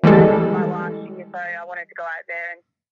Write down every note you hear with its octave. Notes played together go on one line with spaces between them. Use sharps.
E3 G3 G#3 A4